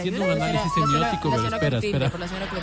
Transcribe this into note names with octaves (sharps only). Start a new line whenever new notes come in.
C#5
F5
B5
C#6
E6
G#5
A#5
E6
D#5